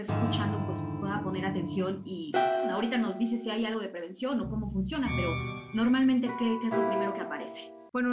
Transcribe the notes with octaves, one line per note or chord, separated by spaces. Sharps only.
F2 G#2 D3 D#3 E4
F#4 E5 G5
C2 D#3 A3
D#2 B2 G3 C#6 D6
F#4 B4
A#3 E4 G4 B4